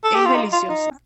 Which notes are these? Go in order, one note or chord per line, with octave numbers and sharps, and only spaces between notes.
A4
G4
F4
D#4
F4
D#4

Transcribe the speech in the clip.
es deliciosa.